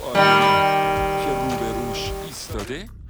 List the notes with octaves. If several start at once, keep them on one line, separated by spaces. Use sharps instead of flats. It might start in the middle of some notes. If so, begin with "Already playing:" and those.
D#3 G3